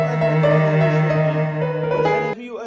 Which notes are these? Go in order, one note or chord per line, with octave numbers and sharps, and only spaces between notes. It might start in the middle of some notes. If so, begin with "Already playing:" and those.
Already playing: D#3 E5
E5
D5
D#5
E5
D#5
B4
A#4
B4
A#4
G#4